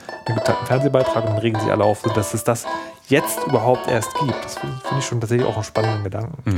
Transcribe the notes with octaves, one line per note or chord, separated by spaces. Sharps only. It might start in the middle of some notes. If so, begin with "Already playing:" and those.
A5
A5
E5
G3 B3 D4 F#5
E5
A3 E4 E5
E5
E5
G3 C4 E4 G5
A5
C5
A3 E4 D5
A3 C4 E4
A3 C4 E4 C5
B4
F#5
E5
F#3 A3
A5
C5
B4
F#3 A3 D4 A4
G4
F#3 C4 E4
A3 D4
A4
G4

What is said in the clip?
dann gibt es halt einen Fernsehbeitrag und dann regen sich alle auf, und dass es das jetzt überhaupt erst gibt. Das finde find ich schon tatsächlich auch einen spannenden Gedanken.